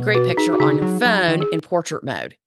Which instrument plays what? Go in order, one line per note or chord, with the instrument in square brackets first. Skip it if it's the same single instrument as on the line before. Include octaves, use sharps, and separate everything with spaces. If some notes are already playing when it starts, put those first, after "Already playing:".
Already playing: [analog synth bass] B2
[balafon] F#4 B4
D#4 G#4
F#4
[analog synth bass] C#3 [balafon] D#4 G#4
[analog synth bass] F#3
F#3
D#3
[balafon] G#4